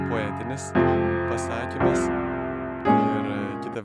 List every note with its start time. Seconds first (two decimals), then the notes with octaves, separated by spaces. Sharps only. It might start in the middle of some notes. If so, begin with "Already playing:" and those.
Already playing: F#2 C#3 F#3
0.75 F2 C3 F3 C4
1.80 C2 C3 F3
2.85 A#2 G#3 C#4 G#4